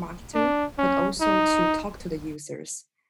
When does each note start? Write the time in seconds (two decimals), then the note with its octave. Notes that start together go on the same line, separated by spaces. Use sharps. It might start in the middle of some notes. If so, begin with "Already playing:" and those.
0.34 D4
0.78 C#4
1.21 D#4